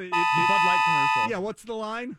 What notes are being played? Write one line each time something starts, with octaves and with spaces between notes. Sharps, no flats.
A5 B5 D#6